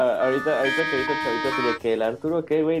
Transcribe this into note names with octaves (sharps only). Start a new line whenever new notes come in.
D4 D#6
D#4 G#6 B6 D7 G7
D#4 A#5
C#6 E6 A6 D7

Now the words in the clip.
Ahorita, ahorita que dijo el chavito así de que el Arturo, ¿qué, güey?